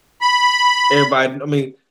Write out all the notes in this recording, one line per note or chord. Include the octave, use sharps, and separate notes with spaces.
B5